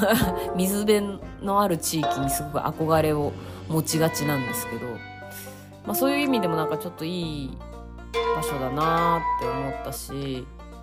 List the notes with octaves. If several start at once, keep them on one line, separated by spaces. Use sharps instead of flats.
F#3 F4 G#4 A4
F4
F#2
B1 A#3 B4
F#5
F4
A4
A#4 F5 B5 C6
F#4
A#3 C4 G#4 G5
B5
A#3 E5